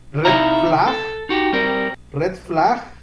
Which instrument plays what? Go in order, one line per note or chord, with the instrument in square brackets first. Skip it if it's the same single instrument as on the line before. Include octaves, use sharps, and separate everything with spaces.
[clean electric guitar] C3 D#4 E4 F5 A#5
A4
D#4 F#4 G4
G3 C4 A#4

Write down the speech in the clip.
red flag. Red flag.